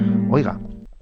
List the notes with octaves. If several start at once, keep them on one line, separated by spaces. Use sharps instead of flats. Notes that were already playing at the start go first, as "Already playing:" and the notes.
Already playing: A2 G3 A#3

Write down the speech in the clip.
Oiga,